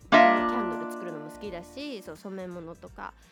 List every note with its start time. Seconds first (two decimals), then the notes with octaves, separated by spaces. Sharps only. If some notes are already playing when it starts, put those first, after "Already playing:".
0.12 A#3 D4 F4 D#5 E5